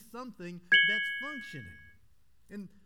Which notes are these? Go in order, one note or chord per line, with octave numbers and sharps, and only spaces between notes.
G#6 C#7 F#7 G7